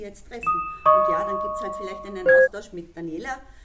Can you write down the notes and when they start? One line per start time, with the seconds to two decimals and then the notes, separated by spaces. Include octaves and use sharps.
0.43 D#6 E7
0.86 D#5 C#6 D#6
2.26 C5 G#6